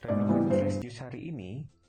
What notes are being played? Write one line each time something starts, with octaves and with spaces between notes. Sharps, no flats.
G#2 D5
E3 G3 B3
G2 C5